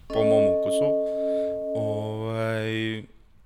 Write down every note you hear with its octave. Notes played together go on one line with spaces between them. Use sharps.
C#4 A4 D#5